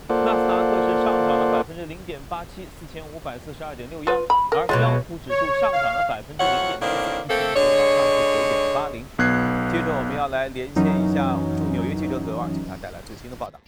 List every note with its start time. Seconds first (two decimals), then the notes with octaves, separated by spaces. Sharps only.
0.10 A#3 F4 A4 C5 D5 F#5
4.07 F4 B4
4.30 B5
4.52 A#4
4.69 B2 F#3 G#3 F4
5.29 C#5
5.72 F5
6.40 F2 A2 F#3 C#5 F#5
6.82 A2 D#3 A#3 C4 D4
7.29 A3 A#3 C4 A4
7.56 D3 G#3 C#5
9.19 B1 B3 F#6 G#6 C7
10.76 F#2 E3 F#3 C#4 D#4